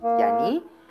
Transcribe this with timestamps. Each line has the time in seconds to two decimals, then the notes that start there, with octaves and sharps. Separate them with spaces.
0.03 A#3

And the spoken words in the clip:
यानी